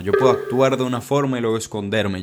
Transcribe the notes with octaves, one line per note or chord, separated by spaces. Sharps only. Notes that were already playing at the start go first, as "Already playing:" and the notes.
G4 G#4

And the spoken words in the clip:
Yo puedo actuar de una forma y luego esconderme.